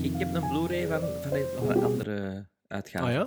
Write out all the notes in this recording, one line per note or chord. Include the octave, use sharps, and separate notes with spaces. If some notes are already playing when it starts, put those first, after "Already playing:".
Already playing: F2 C3 D#3
F5
G#5
D5
G#4
B4
C5
D5
C5
B2 G3 C4 G#4
G4
G#4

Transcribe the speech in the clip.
Ik heb een Blu-ray van, van nog een andere uitgave Ah, ja?